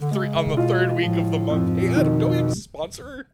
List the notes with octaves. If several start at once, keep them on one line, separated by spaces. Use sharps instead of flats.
D3
C#3 G#3
C3
B2 F4
A2 F3
F2
G#2
A2
A#2
B2 D#3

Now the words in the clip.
three on the third week of the month? Hey, Adam, don't we have a sponsor?